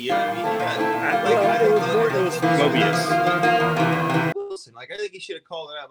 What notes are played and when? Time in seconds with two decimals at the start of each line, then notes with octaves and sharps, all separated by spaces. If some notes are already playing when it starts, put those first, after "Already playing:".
0.09 G3 A#3 F4
0.27 A#2
0.43 A3 C4 E4 A4
0.59 A#2
0.77 A3 C4 E4 A4
0.92 A#2
1.10 G3 A#3 F4
1.26 A#2
1.43 G3 A#3 F4
1.60 E2
1.76 C3 F3
1.92 E2
2.10 C3 F3
2.26 C3
2.42 E3 A#3
2.60 C3
2.76 E3 A#3
2.93 F3
3.09 A#3 F4
3.26 F3
3.43 A#3 F4
3.60 E2
3.76 C3 E3
3.92 E2
4.09 C3 E3